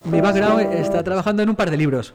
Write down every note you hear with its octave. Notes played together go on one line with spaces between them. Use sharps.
G3 E4 G4 D5
G3 E4 G4 D5
G3 E4 G4 D5